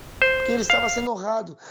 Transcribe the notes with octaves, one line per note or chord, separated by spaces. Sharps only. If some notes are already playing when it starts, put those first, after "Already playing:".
C5
F5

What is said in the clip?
porque ele estava sendo honrado.